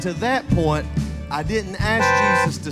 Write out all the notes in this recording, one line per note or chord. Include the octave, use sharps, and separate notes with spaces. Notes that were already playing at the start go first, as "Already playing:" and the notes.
B4 C5 G5 A5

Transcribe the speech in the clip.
to that point, I didn't ask Jesus to